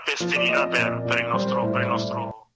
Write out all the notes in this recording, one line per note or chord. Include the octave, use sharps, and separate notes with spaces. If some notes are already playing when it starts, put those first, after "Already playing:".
F3
D5
F3 D#5
A#2
A#2
G3 C5
A2
A2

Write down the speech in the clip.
peste nera per, per, il, nostro, per il nostro